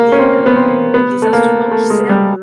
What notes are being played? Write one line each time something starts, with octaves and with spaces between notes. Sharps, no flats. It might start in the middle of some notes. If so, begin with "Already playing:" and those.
Already playing: A#3
C#4
C4
B3
C4
B3
A3
A#3
A3
G#3
G3